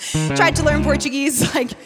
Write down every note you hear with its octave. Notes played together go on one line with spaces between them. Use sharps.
D#3
C#3
D#1
C#2